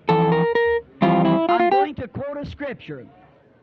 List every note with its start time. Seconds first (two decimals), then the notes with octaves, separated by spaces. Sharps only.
0.09 F2 E3 A4
0.32 A#4
0.55 A#4
1.02 F2 E3 G3 C4 F4
1.25 E4
1.49 F4
1.60 F4
1.72 G4